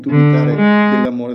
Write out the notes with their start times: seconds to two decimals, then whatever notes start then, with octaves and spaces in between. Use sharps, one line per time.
0.10 D3
0.55 G#3